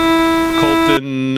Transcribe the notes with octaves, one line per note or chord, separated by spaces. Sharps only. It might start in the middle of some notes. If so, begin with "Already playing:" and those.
Already playing: E4
E4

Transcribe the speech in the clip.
Colton.